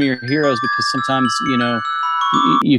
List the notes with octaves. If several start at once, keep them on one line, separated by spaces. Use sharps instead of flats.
G6
A6
D6
G#6
E6
F#7
C#7
F#6
E6
B5
C#6
D6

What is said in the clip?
of your heroes because sometimes, you know, you